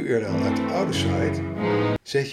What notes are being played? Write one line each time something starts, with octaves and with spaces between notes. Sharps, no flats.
G2 E3 A3 C4
F#2 C#3 E3
A2 F3 G#3 B3 D#4